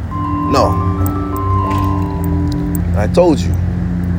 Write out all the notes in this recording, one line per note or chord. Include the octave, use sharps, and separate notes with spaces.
D4 C6
B5
D4 C6
G4 C6
G4 D6
D4 D6
D4 E6
G4 D6
G4 C6
D4 C6
B5
D4 A5
B5
G4
G4
D4
D4
G4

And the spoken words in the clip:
no. I told you,